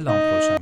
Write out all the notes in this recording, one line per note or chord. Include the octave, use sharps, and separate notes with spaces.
D#4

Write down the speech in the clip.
لامپ روشن